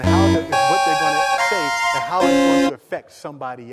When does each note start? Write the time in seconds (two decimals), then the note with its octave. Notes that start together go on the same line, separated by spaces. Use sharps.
0.04 F#2 E4
0.52 C#5 G5 G#5
1.38 F5 A#5 C6
2.20 C#4 F4 C5